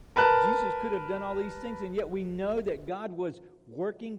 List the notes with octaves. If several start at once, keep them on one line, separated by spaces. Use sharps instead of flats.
A#4 B4 A5 F#6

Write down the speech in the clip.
Jesus could have done all these things, and yet we know that God was working